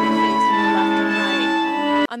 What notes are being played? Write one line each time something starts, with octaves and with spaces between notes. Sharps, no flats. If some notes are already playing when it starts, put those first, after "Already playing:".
Already playing: D3 A3 C#4 E4 B5
G#3 C#4 E4 A5
A5
G#3 D4 B5